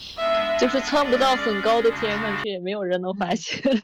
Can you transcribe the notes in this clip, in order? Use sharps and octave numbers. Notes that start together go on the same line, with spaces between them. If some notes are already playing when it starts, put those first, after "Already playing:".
G#3 B3 D4 E5
G#3 C#4 G#4 D5
E2 C#3 G#3 D4 F#4